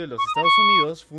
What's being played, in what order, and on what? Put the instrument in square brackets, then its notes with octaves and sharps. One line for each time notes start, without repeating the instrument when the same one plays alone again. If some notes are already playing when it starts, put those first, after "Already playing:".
[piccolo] C#6
D#6
A#5
C#6